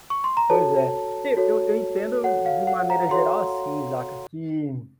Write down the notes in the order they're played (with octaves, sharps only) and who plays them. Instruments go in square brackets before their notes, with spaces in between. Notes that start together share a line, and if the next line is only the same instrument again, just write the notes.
[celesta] C#6
C6
A#5
F#4 A4 C#5 A5
F#4 A4 C#5
F#4 A4 C#5 F#5
F5
F#5
A#5
F#4 A4 C#5 C6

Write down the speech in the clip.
Pois é. Eu, eu entendo de maneira geral assim, Zaca, que